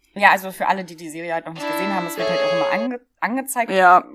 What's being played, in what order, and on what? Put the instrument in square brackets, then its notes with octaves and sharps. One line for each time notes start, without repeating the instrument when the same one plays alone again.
[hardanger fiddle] D4 E4
[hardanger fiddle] G#4 [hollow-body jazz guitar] A4 E5 [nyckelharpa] C#5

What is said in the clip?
Ja, also für alle, die die Serie halt noch nicht gesehen haben, es wird halt auch immer ange angezeigt, Ja.